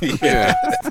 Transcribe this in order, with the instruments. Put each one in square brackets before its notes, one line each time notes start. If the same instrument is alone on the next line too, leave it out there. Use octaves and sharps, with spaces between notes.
[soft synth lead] F#5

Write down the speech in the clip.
Yeah.